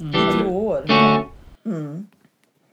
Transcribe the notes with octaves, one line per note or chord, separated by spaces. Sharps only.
E3 G3 D4 G4
D3 A3 C#4 F#4